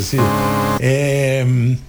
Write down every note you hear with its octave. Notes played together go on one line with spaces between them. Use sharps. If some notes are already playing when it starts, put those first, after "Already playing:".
G#2 C#3 G#3 C4 D4 C5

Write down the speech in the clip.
se, é,